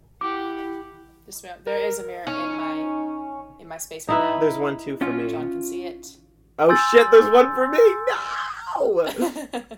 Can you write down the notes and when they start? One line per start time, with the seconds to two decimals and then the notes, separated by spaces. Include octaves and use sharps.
0.21 E4 G4 F#5 D6
1.67 A#4
2.27 C#4 D#4
4.09 D#4 E4 B4
5.01 C#4 F4
6.69 G#5 C6 E6 G6 A6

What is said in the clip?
Just there is a mirror in my in my space right now. There's one too for me. John can see it. Oh shit, there's one for me. No.